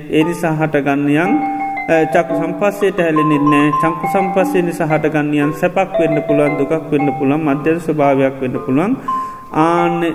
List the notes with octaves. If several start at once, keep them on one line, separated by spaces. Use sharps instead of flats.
E4 A4 C5 A5
D4 A4 C5 G5
G5
G5
F#5
G5
E5
D4 G4 B4 E5
D6
D6
C6
D4 F#4 B4 B5
C6
D6
C6
A5
G5
G5
F#5
D4 G4 C5
F#5
E4 G4 B4
E5
E5
F#5
E5
D4 F#4 B4 F#5
G5
F#4 A4 C5
A5
F#4 A4 C5
C6
E4 A4 C5 B5
G5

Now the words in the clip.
ඒනි සහටගන්නයන් චක්කු සම්පස්සේට හැලෙනෙත් නෑ. චංකු සම්පස්සේ නිසා හටගන්නයන් සැපක් වෙන්න පුළුවන් දුකක් වෙන්න පුළන් මධ්‍යද ස්භාවයක් වෙන්න පුළුවන්. ආන්න